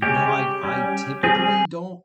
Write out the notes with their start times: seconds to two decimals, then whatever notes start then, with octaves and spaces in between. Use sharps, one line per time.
0.02 C#3 G#3 C#4 G4
0.63 G3 C#4
1.23 G3 C4 G#4